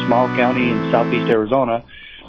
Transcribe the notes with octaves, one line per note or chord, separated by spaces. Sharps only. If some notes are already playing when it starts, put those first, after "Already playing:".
Already playing: B2 F#3 B3 D4
E3 A3 C4